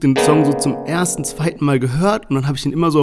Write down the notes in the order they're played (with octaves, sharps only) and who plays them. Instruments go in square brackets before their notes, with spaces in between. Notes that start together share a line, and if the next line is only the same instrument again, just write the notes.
[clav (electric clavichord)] C#3 G#3 A#3 B3